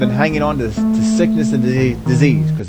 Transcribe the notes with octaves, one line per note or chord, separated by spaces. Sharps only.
G#3
C2
A3
A1
D#3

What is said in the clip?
been hanging on to, to sickness and disease because